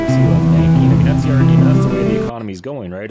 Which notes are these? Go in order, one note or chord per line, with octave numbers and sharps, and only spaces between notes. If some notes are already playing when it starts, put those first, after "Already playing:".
Already playing: E4
C3
E2
E2
E3
C3
E2
C3
C3
E3
C3
G3
G3
A3